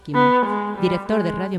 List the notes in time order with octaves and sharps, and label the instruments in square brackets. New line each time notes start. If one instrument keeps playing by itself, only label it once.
[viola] B3
G#3
G3
G#3